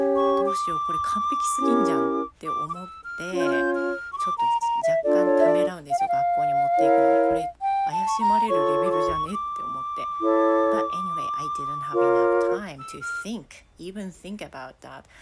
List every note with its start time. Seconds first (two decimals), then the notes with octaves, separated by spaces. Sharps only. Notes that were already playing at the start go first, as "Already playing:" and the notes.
Already playing: C#4 G4 C#5
0.16 C#6
0.44 D6
1.59 C#4 E4 G4 A#4
2.45 D6
2.69 D6
2.75 E6
3.03 F6
3.31 C#4 F4 C#5
3.38 G6
3.46 F6
3.53 G6
3.74 F6
4.12 C#6
4.18 D6
4.39 A#5
4.61 A#5
4.82 E5
5.03 D4 F4 A4 D5
5.26 C#5
5.39 E5
5.47 D5
5.89 F5
5.98 G5
6.06 F5
6.76 E4 A#4 C#5
7.62 G5
7.91 A5
8.07 C#6
8.19 A#5
8.48 F4 A4 C#5 C#6
8.85 D6
8.91 C#6
9.26 E6
9.34 D6
10.20 E4 A4 C#5
11.93 F4 A#4 C#5
12.79 E6
13.00 F6